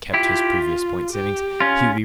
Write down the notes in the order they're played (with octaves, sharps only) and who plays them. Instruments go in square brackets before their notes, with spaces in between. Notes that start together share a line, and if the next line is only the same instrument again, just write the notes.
[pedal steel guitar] E4 G4 [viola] F4
[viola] G4
[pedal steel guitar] C#4 F4